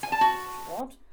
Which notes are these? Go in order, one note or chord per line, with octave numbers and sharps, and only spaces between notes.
G#5
A5
F#4